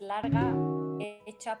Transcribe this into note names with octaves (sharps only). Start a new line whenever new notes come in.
C#4
D#3
F#4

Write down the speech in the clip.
larga hecha